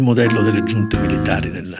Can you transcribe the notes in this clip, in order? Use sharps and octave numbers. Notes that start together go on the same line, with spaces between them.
A2 F4 C6 G#6
G#1 D#2 G#2 B2